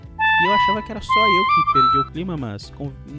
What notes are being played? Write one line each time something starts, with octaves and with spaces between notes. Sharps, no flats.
A5
B5
C6
D6
D6
E6